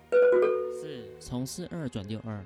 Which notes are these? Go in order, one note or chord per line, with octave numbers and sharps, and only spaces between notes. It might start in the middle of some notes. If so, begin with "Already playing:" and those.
B4
C5
F#4
A4